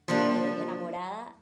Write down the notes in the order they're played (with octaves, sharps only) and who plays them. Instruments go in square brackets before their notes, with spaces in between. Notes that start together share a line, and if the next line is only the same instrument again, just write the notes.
[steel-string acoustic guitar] C3 G3 A#3 D4 [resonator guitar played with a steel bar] F3